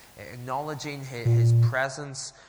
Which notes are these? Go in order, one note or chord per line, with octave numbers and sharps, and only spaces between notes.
A#2